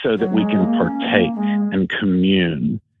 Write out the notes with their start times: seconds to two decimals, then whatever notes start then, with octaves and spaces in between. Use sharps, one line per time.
0.17 F#3
0.38 G#3
0.61 A#3
0.82 C#4
1.03 A#3
1.33 A#3
1.37 G#3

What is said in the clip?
so that we can partake and commune